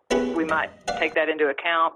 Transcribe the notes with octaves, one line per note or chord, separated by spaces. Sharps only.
B3 C#4 E4 G4 G#4 B4
D#5
D5 F5 F#5